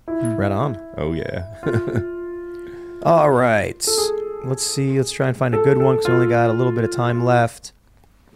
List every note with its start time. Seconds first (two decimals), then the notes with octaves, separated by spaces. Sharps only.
0.08 E4
1.63 F4
3.87 A4
3.98 G#4
5.53 A4
5.80 A4
6.05 F4
7.09 F4